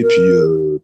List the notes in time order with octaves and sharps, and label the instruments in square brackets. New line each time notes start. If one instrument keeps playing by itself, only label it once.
[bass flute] A#4